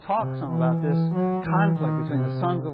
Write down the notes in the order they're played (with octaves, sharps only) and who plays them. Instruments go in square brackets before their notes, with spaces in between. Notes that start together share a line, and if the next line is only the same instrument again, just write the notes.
[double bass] C3
E3
E3
F#3
E3
D#3
C3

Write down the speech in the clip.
talk some about this conflict between the sons of